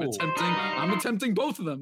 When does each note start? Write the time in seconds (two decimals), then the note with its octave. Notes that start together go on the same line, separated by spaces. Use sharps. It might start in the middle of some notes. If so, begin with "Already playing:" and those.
0.20 C5
0.37 D4 D#4 A#4 B4
0.56 G3 F#4 F5
0.73 C5
0.88 E4 F4 C6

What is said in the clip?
I'm attempting. I'm attempting both of them.